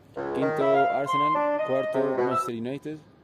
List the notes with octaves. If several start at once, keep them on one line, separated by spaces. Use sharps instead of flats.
C#2
D#3
E4
F5
C6
D4
D#5
C3
B2
E6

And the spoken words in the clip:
quinto Arsenal, cuarto Manchester United,